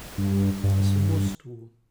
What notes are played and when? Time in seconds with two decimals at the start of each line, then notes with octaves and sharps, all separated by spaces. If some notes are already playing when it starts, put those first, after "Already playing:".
0.18 G2
0.63 G2